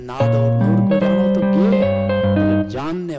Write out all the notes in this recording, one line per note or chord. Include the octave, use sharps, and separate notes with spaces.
A#2 C#5
G3
C#5
G3 C5
G3
C5
G2 C#5
C5
G2
D#4